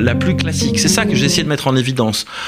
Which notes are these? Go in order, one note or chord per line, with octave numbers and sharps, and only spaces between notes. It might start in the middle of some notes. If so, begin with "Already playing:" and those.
Already playing: F#2 C#3
C4
G#2 A#3
F#3
G#3
F#3
F3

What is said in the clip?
plus classique. C'est ça que j'ai essayé de mettre en évidence.